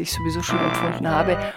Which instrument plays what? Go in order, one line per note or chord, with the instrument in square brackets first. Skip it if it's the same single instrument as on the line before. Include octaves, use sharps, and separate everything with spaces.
[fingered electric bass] D#2 A2 [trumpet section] B5
[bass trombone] A#1 [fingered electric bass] B2 G3 [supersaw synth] E4 E5 [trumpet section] C6 D6
[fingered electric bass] G#1 [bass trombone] G3 [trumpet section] B4 [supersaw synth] D#5 F#6